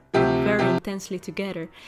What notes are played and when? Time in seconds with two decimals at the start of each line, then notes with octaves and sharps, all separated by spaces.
0.14 D2 C3 F3 G4
0.59 C3 F3 G4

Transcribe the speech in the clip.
very intensely together.